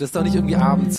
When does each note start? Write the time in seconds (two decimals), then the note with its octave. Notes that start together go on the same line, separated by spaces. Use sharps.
0.16 D#2 C#3 F3 G3
0.53 F3 G3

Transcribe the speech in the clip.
Das ist doch nicht irgendwie abends.